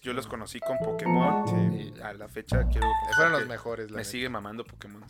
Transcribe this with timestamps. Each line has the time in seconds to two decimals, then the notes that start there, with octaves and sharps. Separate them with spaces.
0.62 E5
0.80 E3 A4
1.05 F3 B3 A5 A#5 C#7
1.20 G#3 D5 F#5 A5 C#6
1.45 A2 D3 F3
2.52 A#1
2.82 A5
3.12 F#6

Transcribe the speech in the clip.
Yo los conocí con Pokémon. Sí. Y a la fecha quiero Eh, Fueron los mejores, la Me neta. sigue mamando Pokémon.